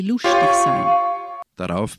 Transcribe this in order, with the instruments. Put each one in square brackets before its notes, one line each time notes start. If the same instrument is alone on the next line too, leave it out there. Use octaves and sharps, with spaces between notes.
[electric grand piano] F4 G4 C#5 [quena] F5
[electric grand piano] C#6